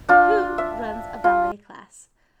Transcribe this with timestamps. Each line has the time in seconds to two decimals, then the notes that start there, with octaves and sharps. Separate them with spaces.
0.09 D4 F4
0.58 E5
1.24 F4